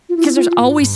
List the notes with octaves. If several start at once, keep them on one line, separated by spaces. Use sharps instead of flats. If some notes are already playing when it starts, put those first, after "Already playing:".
F4
E4
E4
F4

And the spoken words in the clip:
Because there's always mm-hmm.